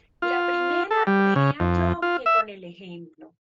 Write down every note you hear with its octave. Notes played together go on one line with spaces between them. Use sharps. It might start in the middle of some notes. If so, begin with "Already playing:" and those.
F4
A4
G3
C#3
F2
F4
E5